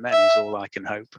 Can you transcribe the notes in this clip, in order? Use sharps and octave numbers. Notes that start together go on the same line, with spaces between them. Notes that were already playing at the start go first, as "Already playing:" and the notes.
E5